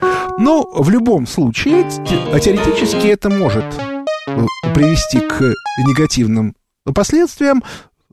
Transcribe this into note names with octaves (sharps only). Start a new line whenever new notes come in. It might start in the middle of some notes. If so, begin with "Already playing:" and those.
F#4
D3 G4
B2 F3
D#2
F#2 G#3 A4 A#4 D#5
E2 A2
F3 G#3 C4
D5
D3
C#4
D#5
C#3
C6
E3
D#5
D#4
F6
G#5
D6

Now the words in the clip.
Но в любом случае, теоретически это может э, привести к негативным последствиям.